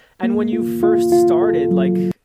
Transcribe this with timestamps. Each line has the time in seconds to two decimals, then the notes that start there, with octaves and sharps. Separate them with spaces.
0.23 A#3
0.53 F4
0.83 F4
1.12 F4
1.42 A4
1.71 F#3